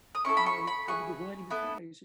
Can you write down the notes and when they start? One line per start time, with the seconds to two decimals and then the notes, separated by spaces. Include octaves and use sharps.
0.15 D#6
0.25 C#4 E4 A4 C#6
0.37 B5
0.46 C#6
0.67 B5
0.88 B3 E4 G#4 C#6
1.50 B3 E4 A4